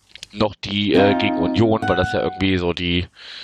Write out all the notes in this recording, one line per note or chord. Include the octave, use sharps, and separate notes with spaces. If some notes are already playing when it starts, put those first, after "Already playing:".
C4 D#4 F4
F#5